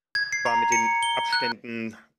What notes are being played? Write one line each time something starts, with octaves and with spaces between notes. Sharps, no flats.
G#6
C7
A#5
C#7
G7
F#6